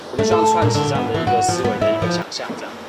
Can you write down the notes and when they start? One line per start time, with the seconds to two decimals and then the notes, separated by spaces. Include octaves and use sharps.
0.19 A3
0.31 A4
0.62 A#2
0.74 D3
0.95 B3
1.14 E3
1.27 F#4
1.48 F3
1.64 B3
1.81 E4
2.02 F3